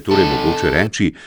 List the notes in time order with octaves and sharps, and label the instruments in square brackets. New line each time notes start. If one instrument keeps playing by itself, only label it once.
[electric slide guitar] D#4 A4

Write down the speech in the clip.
torej mogoče reči,